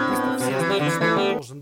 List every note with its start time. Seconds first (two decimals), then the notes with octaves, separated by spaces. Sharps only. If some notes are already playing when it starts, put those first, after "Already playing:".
Already playing: A2 C4 D4
0.10 B3
0.24 C4
0.40 B2
0.50 C3
0.60 E3
0.70 G3
0.79 D3
0.86 E3
1.00 E3 A3
1.16 G3 B3